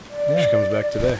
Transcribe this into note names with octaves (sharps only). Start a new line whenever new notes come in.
D5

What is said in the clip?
She comes back today.